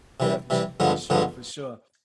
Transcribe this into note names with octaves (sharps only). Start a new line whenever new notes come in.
C3 E3 G3
C3 E3 G3
G2 D3 F3 G#3 B3
G2 D3 F3 G#3 B3